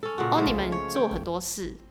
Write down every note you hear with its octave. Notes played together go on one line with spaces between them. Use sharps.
C#4 A4
A#2 C#3 F#4
C#3 F3 G#3 A3
C#5
G5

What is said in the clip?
哦，你们做很多事。